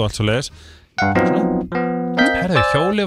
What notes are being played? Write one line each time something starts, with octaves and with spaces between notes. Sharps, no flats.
G2 F5 F#5
F3 F#3 B3 C4 D#4 F4
F3 B3
C4 A#4 D#5 F5 G6 B6
C5 D5 G#5 E6 A6